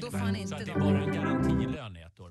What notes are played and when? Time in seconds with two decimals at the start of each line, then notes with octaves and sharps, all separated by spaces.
0.12 G2 G3
0.75 G2 D3 G3 D4 G4
1.07 D4 G4
1.23 C4 E4
1.39 D2 C3 E3 G3